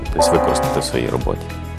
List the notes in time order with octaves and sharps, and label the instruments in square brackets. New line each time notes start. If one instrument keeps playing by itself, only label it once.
[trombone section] C#3 B3 C4 [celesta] D5 A5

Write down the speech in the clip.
десь використати в своїй роботі.